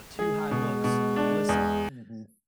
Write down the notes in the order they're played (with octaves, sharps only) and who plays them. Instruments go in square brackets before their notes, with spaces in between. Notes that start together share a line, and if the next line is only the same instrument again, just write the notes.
[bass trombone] G#3 [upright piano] G#4
[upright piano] B2
B2
D4
E2